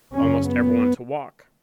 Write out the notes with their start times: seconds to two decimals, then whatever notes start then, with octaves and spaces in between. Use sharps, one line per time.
0.14 F#2 C#3 C#4
0.47 B3